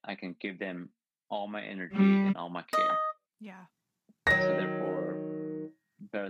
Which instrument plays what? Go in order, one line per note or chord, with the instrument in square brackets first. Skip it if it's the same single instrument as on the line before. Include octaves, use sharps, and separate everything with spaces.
[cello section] G3
[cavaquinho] D#5
[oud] D#3 F#3 [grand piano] A#6